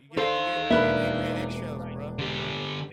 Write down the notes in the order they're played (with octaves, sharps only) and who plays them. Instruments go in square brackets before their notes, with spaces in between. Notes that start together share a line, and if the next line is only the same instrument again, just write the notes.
[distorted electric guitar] D#4 F5 [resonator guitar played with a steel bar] A4 C5
[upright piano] E1 D4 [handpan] A#3 [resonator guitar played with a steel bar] A#4 B4 E5
[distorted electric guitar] D3 G4